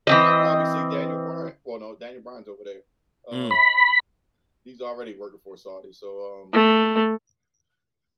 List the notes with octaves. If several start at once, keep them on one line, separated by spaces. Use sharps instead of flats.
E3 C4 D#5
B5
A3